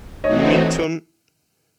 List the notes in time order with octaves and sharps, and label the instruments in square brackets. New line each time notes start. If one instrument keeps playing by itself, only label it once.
[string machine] E3 A3 C4 D#4 F#4 [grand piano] C#5 D#5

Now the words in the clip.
Mixon,